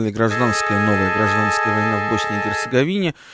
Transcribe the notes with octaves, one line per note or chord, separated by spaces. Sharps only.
G#4 A4 D#5 G#5 A5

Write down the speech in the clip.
ли гражданская, новая гражданская война в Боснии и Герцеговине